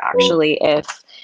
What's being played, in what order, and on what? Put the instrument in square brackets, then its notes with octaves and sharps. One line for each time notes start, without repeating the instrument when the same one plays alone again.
[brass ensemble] F#2 F#3 B4